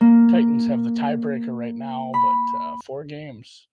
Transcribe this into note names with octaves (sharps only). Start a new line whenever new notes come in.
A#3
B5